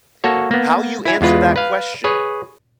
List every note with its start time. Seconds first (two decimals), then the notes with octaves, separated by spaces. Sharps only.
0.24 A#3 F#4 A4 C#5
0.51 A#3 B3
1.05 E4 G#5
1.21 E2 G#3 F4 B4
1.56 B4 F5
2.04 G#4 B4 C#5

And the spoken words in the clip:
How you answer that question